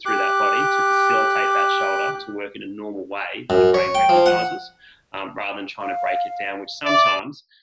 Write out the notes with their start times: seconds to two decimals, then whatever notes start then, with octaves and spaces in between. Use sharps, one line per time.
0.06 G4 D6 F#6
3.50 F#2
3.74 C#5
3.95 G5
4.09 F3
4.26 F#5
5.81 F5
6.85 D5 E5